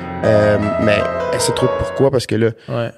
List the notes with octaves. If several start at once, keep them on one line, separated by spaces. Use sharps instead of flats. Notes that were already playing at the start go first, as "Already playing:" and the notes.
Already playing: F2 C3 D#3 F#3
D#5
D#5
E5
D#5
C5
B4
A#4
C#5